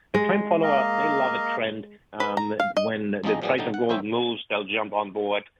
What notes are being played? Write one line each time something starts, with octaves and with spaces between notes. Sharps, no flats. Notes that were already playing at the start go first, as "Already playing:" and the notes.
G#3
A#3 D#5 F5
B4
A#5
F5
D#5
A1 F3 C4 D#4 G#4 D#5
A2 F3 G3 B3 G#4
A2 D3 G3 D#4
F#5
A#1 C5 C#5 E5 G5